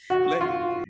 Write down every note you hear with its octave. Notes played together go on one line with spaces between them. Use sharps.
F#4
F4